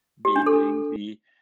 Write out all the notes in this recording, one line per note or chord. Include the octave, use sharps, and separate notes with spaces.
G4
D4
A4